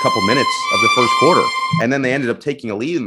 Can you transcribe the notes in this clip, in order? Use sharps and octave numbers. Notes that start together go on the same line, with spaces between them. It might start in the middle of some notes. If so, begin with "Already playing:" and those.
Already playing: C6
D6
C6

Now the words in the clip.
couple minutes of the first quarter, and then they ended up taking a lead in